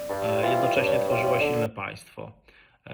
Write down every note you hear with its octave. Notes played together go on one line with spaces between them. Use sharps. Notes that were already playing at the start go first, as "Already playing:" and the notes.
Already playing: D5
G2
E3 G3 C4 F4
G2 C#5
C#5
D5
E3 G3 C4 F4 C#5
C#5
D3 D5